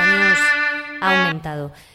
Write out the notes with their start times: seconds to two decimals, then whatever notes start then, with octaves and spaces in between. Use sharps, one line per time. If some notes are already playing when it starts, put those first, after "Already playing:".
Already playing: D4
1.05 C#4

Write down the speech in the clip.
años ha aumentado.